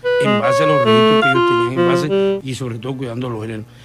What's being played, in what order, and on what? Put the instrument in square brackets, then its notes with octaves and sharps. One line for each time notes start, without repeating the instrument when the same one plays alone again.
[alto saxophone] B4
G#3
C#5
A3
F5
F4
F3
G3